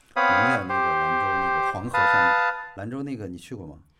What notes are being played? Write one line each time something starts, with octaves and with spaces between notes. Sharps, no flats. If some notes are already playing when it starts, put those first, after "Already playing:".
B3 C4 C#5 F5 B5 D#6
G4 C5
B4 F5 A5 D#6